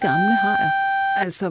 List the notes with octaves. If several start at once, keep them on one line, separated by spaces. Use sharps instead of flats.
G5